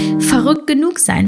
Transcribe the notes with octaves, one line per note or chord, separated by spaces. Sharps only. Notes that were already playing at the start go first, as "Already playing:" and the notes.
Already playing: D#3 G3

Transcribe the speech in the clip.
verrückt genug sein?